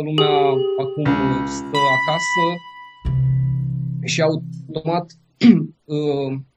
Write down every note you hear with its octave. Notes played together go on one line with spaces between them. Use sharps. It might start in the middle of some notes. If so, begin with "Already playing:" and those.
G4 G#4
C#2
B5
C3 E3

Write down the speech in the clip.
lumea acum stă acasă și automat uh,